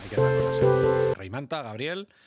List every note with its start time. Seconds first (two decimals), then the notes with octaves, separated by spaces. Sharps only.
0.17 C3 A4 C5
0.40 A4 C5
0.62 C3 G4 B4
0.84 A4 C5